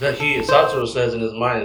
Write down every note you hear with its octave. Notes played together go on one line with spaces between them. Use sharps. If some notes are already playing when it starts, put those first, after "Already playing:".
A4
C5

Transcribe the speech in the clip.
That he Satoru says in his mind.